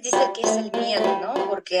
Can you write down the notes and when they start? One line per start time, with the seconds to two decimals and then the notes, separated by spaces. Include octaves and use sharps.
0.13 G3
0.44 A3
0.74 A#3
0.97 A3
1.04 G3
1.36 G3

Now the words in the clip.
dice que es el miedo, ¿no? Porque